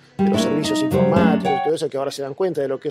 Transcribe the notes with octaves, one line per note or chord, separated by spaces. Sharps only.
G3
A#3 C#4 D4 E4 A4
D#4
C#3 F#3 G3 C5
F#3 G#3 A3 C#4 D4
C#5 F#5 G5